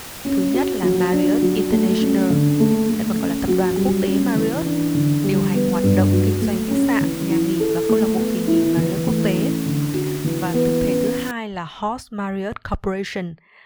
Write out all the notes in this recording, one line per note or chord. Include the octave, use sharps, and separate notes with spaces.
C#4
F#4
F#3
D4
F#3
A3
C#4
D3
A3
A3
C#4
F#3
G3
C#4
E3
D4
D3
G3
B3
G2
F#3
A3
C#4
E3
E4
A4
A3
B3
E4
E3
A3
C#4
D3
F#4
E3
B3
C#4